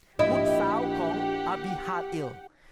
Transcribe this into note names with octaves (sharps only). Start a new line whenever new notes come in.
A#1 E4 G4 D#5 F#5